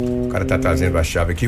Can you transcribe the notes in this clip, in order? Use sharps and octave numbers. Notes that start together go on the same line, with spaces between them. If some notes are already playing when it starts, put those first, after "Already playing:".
Already playing: B2
C3